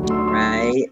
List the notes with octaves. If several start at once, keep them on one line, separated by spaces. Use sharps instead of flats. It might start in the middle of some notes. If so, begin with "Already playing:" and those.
Already playing: D2 D3 F#3
C6 E6
C6 E6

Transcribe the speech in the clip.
right?